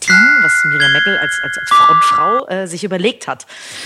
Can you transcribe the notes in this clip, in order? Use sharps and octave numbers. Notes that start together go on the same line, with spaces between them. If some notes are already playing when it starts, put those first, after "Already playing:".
F6 F#6 B6 C7
G#6 G7
D6 B6 F7